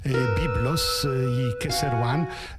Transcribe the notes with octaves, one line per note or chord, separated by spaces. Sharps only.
A#4 B4 E6
F#4 F5 G#5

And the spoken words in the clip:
Biblos i Keserwan.